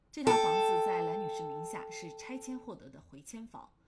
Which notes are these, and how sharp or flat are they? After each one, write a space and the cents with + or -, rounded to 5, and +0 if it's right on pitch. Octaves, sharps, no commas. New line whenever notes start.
A4 +0 G5 +0